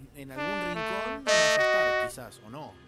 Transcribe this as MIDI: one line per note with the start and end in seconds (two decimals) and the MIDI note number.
0.37 0.70 62
0.75 1.15 57
1.27 1.55 57
1.27 2.04 75
1.59 2.06 66